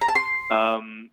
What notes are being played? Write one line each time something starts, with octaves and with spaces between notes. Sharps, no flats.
A#5
A5
C6